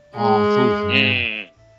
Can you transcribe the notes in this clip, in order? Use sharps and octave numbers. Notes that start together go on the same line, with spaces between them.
G#3